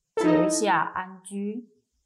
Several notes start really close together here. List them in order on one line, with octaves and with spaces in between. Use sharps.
A4 E4 D#4 D#5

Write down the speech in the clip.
结下安居，